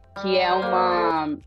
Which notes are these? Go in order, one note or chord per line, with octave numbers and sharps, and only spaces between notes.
G3
C5
A#3
A4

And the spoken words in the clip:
que é uma.